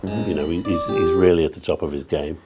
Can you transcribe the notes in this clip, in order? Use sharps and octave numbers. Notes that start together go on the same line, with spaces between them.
G#2
B5
D5
G4